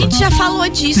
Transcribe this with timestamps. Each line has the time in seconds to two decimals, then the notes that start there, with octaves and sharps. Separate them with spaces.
0.03 F3
0.12 B3
0.22 C3
0.32 D#4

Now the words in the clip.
gente já falou disso.